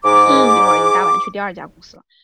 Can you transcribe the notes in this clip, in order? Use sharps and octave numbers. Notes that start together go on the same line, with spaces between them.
G#2 D6